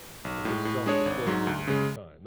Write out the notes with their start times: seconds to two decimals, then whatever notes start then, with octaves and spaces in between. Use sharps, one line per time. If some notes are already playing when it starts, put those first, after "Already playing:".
0.25 B1
0.45 A2 G#3
0.65 A2
0.86 G#3 D4 G#4 C#5
1.06 G#1
1.27 G#2 F#3
1.47 D2
1.67 C#3 G#3